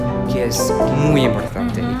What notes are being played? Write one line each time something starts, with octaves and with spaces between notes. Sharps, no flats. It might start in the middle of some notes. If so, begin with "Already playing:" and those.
Already playing: B2 D5
G3
B2
G3
B2 C5
A4
G3
E4
B2
G3
B2 D5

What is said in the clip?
que es muy importante uh -huh.